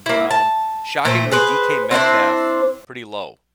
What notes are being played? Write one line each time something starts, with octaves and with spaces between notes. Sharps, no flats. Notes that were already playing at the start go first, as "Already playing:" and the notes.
A#3 E4
A5
A#2 A3 C5
G#4 B4 C5
C4 D4 E4 C5